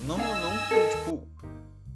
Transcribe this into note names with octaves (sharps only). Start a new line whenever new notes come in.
D4 D#5 F5 G#5 E6
A4 A#4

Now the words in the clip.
Não, não, tipo.